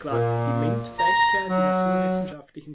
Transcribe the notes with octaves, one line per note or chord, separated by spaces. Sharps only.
A#2
A#5
F#3